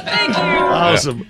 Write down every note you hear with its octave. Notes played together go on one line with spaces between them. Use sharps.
D#4 A#4 E5 A#5
D4
F#2 B2 F3 G3
C5 D5 E5 G#5
B4 C5 G5 B5
F3